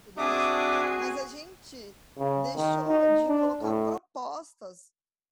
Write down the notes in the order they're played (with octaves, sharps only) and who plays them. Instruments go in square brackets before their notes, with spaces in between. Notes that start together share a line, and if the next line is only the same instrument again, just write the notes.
[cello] C4 G#4 [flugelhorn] D4 [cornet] F#4 [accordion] E5 D6 D#6
[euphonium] C#3
D#3
D#4
D4
A2